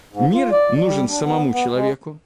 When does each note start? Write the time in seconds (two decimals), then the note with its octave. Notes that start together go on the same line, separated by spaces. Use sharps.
0.12 G#2
0.33 F4
0.52 D5
0.85 G3
1.08 D4
1.22 B3
1.51 B3
1.74 G#3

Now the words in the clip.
мир нужен самому человеку,